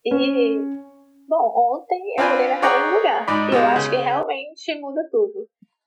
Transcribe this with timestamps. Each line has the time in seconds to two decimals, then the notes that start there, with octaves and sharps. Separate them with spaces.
0.11 C#4
2.18 C4 D4 F4 B4 C5 G#5
2.62 G#4 C#5 D5 F#5 G5 A#5
3.27 G#2 D#4 D5 B5
3.52 B2 G#3 G4
3.76 C#3